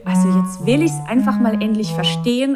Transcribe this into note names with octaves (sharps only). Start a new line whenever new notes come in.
F#3
D3
G#3
E3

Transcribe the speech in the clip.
also jetzt will ich es einfach mal endlich verstehen